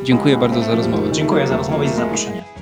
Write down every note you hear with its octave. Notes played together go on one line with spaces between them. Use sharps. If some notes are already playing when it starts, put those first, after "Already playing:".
Already playing: G3
C#2 G#3
C#2
A3 C4
A3
F3 A3
G3
D#3
D#3
A3
F#3 A#3
F#3 A3
F3 A#3
A3
A#3
G#3
E4